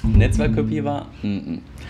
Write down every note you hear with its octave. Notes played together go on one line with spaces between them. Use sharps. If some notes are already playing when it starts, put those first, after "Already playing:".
A2
G2
E3
A3
A2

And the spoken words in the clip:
Netzwerk kopierbar, mhm.